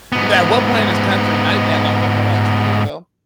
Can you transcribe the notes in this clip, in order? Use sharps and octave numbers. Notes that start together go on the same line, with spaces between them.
G#2 B3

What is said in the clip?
you know, at one point in this country, not even that long ago, probably like 20 years ago,